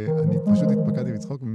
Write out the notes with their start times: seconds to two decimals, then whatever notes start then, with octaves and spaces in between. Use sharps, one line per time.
0.07 D#3
0.27 F3
0.46 G#3
0.56 F3
0.66 D#3